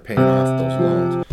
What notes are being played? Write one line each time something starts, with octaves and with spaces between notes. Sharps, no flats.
C3
F3